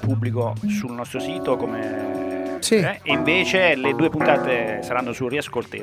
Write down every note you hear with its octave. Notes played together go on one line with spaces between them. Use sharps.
A2
G#3
C#4 D4 E4 F#4
F2 B2 E4
A#2
C#3 E3 F3 B3 C#4 D4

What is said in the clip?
pubblico sul nostro sito come... Sì. eh, e invece le due puntate saranno su riascolti